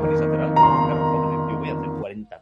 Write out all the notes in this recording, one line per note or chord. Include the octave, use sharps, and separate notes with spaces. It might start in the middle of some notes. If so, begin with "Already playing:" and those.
Already playing: F2 D#3 A#3
A#5
C6